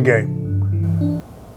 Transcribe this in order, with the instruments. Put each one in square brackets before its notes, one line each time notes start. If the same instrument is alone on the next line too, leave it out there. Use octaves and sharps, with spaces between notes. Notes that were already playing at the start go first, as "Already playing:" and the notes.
Already playing: [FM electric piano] A2 C#3 D4 A4
F3
G2
E3
D4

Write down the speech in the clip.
game?